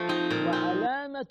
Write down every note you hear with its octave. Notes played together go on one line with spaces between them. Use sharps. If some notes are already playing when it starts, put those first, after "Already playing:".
Already playing: F3 A3
C4 D#4
A#2
C4